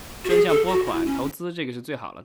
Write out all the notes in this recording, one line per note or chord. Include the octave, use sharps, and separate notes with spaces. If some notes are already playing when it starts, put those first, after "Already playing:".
F#4
G#4
A4
F#4
E4
C#4